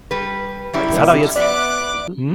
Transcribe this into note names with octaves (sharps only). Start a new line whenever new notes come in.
G3 B4
F#2 G3 E4
B3 B4 D5 E5 D6 F#6